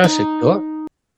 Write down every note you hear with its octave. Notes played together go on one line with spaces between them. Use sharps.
D#4